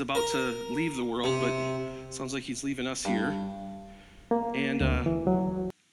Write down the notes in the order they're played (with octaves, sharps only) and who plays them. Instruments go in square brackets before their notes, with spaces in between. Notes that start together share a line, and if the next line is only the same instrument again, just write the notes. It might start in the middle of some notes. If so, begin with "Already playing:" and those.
[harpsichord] A#4
C3
G2
[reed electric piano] A#3
D2
E3
F#3